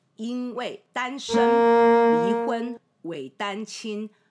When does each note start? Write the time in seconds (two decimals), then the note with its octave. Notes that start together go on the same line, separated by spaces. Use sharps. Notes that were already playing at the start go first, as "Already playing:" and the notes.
1.31 A#3